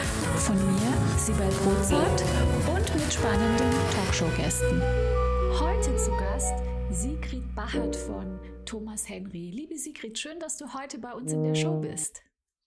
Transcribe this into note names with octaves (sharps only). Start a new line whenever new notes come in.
C#3 C#4
G3
C#3 F3 F#3
B2 B5
G#4 A#4
B4
G5
A4
D6
F#4
A#5
G#4
A4
A#5
D5
F#5
F#3 D4 A#4 B4 D5
D#3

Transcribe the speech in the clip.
Von mir, Sibel Rozart und mit spannenden Talkshow-Gästen. Heute zu Gast Sigrid Bachert von Thomas Henry. Liebe Sigrid, schön, dass du heute bei uns in der Show bist.